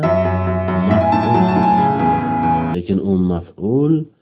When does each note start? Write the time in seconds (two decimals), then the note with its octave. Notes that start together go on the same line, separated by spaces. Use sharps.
0.03 F#2 E5
0.25 F#2
0.47 F#2
0.68 F#2
0.90 A2 E5
1.01 G#5
1.12 A2 A5
1.23 G#5
1.34 F#3 A5
1.48 A5
1.56 A2
1.63 G#5
1.77 C#3 G#5
2.00 E2
2.21 E2
2.43 E2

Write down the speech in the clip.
maf'ul zikr qilinadi. Lekin u maf'ul